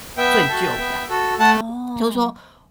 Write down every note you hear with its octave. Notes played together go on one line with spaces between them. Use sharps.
B3 E5 G5
F#4 A4
B3
F#4 A4
A3 F#5 A5